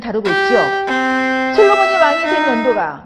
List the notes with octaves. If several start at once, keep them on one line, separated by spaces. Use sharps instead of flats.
G4
C4
E5
D#4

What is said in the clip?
다루고 있죠. 솔로몬이 왕이 된 연도가